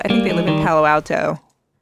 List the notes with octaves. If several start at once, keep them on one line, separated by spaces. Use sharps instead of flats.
G3 A#3
F3 G#3
D#3 G3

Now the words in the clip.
I think they live in Palo Alto.